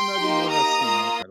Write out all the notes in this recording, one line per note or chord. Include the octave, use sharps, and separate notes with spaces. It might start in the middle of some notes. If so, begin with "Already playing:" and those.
Already playing: G5 C6
A#3 D#4 G4
A#5 D#6
A#3 F4